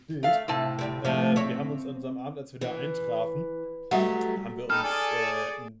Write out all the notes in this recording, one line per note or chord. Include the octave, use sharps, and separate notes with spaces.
A3 F5
A2 C3 A5
D2 G3 C4
F3 A3
C4 C#5 E5
E3
F#3 G3 A3 G4 E5 F#5
D#4 A4 G5 B5 F6
G#4 D5 G#5